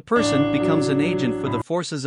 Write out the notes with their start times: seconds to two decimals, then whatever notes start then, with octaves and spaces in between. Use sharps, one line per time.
0.16 A1 D4
0.60 F#3
1.03 F#3
1.46 A2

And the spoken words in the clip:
person becomes an agent for the forces